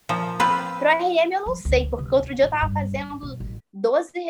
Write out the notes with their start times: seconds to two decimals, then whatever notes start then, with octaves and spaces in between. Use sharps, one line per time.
0.09 A#2 F3
0.40 C4 F4 B4
1.46 F3
1.65 D2
1.99 C3
2.19 B3
2.43 A1
2.62 G2
2.94 G#1
3.23 B2
3.40 A1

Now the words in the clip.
Pro RM eu não sei, porque outro dia eu tava fazendo 12,